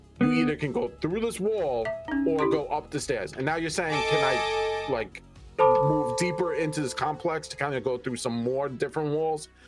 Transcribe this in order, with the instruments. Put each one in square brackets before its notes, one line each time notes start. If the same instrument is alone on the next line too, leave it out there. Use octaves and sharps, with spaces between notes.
[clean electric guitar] B3
[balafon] E5
C#4 D#4
E4 G4 C6
[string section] A4 D#5 G#5 A5 D6
[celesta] A4 C5 A5 B5 D6